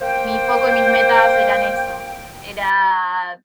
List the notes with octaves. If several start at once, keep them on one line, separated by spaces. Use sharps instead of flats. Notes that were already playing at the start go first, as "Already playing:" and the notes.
A#3 C5 G5